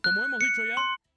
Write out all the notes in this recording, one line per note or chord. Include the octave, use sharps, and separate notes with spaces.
F#6
C#7
C6